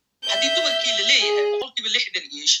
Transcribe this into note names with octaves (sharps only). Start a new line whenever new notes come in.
E5 G6
G#4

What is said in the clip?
haddii dumarkii la leeyahay boqolkiiba lixdan